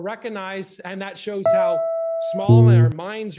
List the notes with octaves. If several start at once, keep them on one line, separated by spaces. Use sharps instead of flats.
E5
A#2